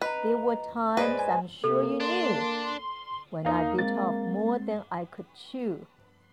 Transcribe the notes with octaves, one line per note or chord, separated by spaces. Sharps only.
B4 D#5 A#5
G#2 G#4 B4 C5 D5 D#5
D#5 G#5
C3 A#3 A4
D4 C6
E2 A#3 D#4 F5
G#3 C4 A6